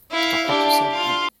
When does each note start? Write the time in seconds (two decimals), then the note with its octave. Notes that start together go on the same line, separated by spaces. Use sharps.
0.11 E4 F5
0.46 D4 G4
0.92 F4 F5